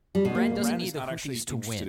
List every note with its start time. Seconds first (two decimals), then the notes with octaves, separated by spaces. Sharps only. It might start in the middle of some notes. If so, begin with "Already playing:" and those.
0.15 G3
0.25 B2
0.35 A#3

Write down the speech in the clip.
Iran doesn't Iran need the Houthis to win.